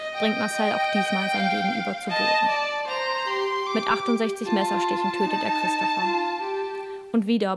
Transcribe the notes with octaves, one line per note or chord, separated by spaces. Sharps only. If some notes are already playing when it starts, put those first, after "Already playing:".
Already playing: D#5
G5
D#5
F5
D#5 A5
D5
C5 A#5
G4 C6
G4 D6
F4 A5
D#4
F4
G4